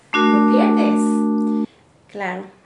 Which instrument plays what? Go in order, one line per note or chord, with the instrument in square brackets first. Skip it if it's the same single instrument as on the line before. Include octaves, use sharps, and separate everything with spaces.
[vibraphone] A3 D4 F#4 A#4